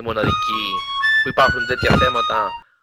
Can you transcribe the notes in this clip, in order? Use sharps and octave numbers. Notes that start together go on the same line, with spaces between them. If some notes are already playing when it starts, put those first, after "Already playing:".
F6
D#6
C#6
C#6
A6
F#6
F#6
F6
D#6
D#6
A#5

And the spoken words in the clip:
μοναδικοί που υπάρχουν τέτοια θέματα.